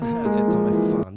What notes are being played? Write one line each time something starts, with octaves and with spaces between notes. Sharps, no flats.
A#3
G#3
F3
E3